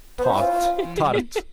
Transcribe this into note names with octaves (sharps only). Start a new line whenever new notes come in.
B3
C5
C#4
E4
F4